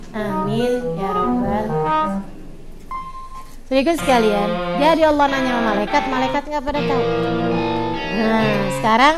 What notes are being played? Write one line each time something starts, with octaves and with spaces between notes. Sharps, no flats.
C3
D#4
C#3
B4
E3
G4
G#4
B3
D2
D#3
D#4
G3
C6
F3
C4 E4
G4 A4
C4 A#5
A#2 E3 F3 A#3
A4 G#5
D#2 C#4
C#3 C5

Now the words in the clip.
Amin ya rabbal Saudara sekalian, jadi Allah nanya sama malaikat, malaikat nggak pada tahu. Nah, sekarang